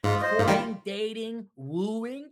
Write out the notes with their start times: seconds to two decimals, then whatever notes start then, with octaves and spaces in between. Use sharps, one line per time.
0.04 G#2 F4
0.21 C5 D#5
0.38 G#2 F4
0.47 D#3 G3